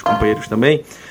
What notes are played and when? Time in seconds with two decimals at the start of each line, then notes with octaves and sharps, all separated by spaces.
0.06 F4